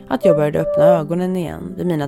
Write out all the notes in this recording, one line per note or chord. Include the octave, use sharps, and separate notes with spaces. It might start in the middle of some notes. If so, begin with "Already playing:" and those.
D5
D5